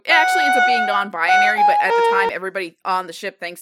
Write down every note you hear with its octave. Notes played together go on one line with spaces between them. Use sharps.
F#5
F#5
G#5
A#4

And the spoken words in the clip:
it actually ends up being non-binary but at the time everybody on the ship thinks